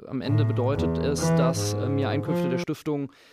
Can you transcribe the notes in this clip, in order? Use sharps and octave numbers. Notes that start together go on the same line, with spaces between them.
A2
E2
E3
G#2
F3